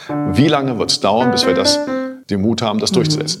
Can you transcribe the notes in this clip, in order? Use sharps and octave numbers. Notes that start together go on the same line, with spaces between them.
D3
B3
C4
D4
C4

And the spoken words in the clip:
wie lange wird es dauern, bis wir das den Mut haben, das durchzusetzen.